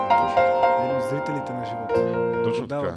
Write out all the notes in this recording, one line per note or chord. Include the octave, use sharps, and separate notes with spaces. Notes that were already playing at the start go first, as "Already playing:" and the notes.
Already playing: G2 C5 G5 C6
F5 A#5
C5 F5
C5 F5
C5
A#4
A#2 F3 C5
A#4
A#4